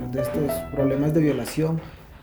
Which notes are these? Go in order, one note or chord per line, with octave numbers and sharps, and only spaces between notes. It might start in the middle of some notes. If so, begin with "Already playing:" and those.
Already playing: B2
D5
E2
E5
C#3 D5